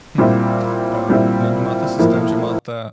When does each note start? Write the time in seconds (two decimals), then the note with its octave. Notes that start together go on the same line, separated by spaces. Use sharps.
0.18 A#2 G3 C4 E4
1.09 A#2 G3 C4 E4
1.99 A2 F3 A#3 E4